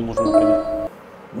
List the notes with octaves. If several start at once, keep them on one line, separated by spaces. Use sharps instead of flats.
C#5
D#4
E5